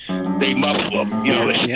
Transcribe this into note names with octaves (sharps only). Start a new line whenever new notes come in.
F#2
G2
G#2
A2
A#2